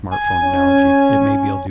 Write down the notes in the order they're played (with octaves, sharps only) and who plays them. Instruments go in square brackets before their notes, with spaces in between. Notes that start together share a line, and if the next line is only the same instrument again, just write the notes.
[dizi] G#5
[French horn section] C#4